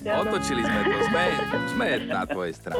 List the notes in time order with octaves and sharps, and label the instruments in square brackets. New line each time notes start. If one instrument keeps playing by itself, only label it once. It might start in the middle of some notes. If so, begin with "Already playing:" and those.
Already playing: [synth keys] G#2 E3 G#3 C#4
[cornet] G#4
[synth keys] C#2 C#3 E3 G#3 C#4
[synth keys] A#2 F3 A#3 C#4 [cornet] B4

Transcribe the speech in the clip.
Otočili sme to. Sme, sme na tvojej strane.